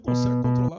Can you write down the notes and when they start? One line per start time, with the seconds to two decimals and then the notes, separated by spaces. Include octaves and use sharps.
0.08 B2
0.44 B2